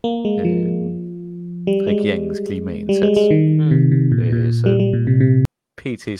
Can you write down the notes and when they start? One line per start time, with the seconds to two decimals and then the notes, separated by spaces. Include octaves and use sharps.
0.04 A#3
0.25 G#3
0.45 F3
1.67 G3
1.87 G#3
2.89 G3
3.03 G#3
3.16 G#3
3.30 D#3
3.71 C3
3.91 C3
4.12 A#2
4.32 A#2
4.66 G3
4.79 G3
4.93 A#2
5.07 C3
5.20 C3